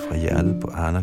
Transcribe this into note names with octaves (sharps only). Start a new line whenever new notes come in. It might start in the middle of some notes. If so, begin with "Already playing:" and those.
Already playing: D4
D3 F3